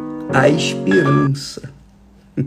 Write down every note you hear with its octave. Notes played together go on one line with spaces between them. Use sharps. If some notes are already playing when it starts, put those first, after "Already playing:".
Already playing: D#3 B3
C#3 F#3 A#3
G#6
D6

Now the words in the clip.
A esperança.